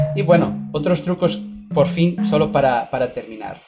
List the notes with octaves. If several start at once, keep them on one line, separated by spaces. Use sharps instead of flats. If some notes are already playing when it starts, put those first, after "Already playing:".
Already playing: D3 D#5
G#3
D4
G#3
F3
G#3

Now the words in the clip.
Y bueno, otros trucos, por fin, solo para, terminar.